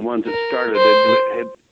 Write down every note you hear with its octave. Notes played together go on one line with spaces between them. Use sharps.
A#4
C5